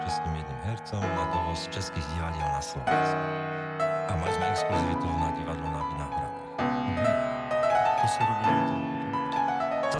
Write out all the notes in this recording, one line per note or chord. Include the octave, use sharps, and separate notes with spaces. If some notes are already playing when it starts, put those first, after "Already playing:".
Already playing: D#2 D#3 F#5
G#5
F#2 E3
B5
A5
G#5
F#2 D#3 F#5
E5
A4
F#5
D#5
E2 C#3 E3 A5
B5
G#5
A5
A5
B5
G#5
C#2 B2
D#5
E5
D#5
E5
G#5
F#5
A5
G#5
A5
D#2 C#3 E3 A5
B5
A5
G#5
F#5
E5
D#5
C#5